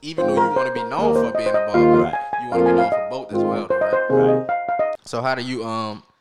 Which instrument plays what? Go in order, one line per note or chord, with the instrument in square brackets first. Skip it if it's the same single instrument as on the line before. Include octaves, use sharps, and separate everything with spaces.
[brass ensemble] G#2 F3 C4 F4 [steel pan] C5
[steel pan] A#4
C5
A#4
[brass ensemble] D#2 D#3 A#3
[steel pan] C5
D#5
C5
D#5
[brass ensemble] D#2 D#3 A#3 F4 [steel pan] F5
[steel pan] F5
G#5
G#5
[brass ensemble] F2 F3 A#3 F4 A#4 [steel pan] F5
[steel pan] G#5
F5
D#5
[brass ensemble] G#2 D#3 C4 F4
[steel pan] C5
D#5
C5
[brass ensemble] C3 D#3 A#3 G#4 [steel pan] C5
[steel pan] D#5
F5
F5
D#5